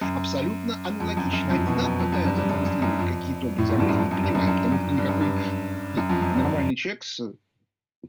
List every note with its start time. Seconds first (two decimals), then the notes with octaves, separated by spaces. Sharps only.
0.01 F#2
1.00 F2
1.17 F#2
1.33 F#2
1.50 F2
1.67 B2
1.84 F#2
1.99 F2
2.12 F#2
2.24 G2
2.37 G2
2.50 F#2
2.66 F#2
2.82 F#2
2.99 F2
3.58 A2
3.69 G#2
3.79 G2
3.89 F#2
3.99 F2
4.11 F#2
4.23 G2
4.35 F#2
4.47 F#2
4.72 F#2
4.98 G2
5.09 F#2
5.21 G2
5.97 F#2
6.10 F2
6.22 F#2
6.34 G2